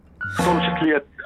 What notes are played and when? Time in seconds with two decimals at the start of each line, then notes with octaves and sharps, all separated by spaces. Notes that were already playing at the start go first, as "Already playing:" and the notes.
0.21 G2 F6 F#6
0.39 D#2 F3 B4